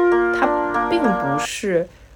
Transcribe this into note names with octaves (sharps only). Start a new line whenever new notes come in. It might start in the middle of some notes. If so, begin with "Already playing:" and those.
Already playing: F4 A#4
A#3
D4
A#3
A#3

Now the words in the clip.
它并不是